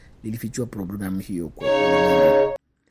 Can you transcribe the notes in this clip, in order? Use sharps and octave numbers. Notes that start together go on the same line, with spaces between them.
C#3 D#4 C#5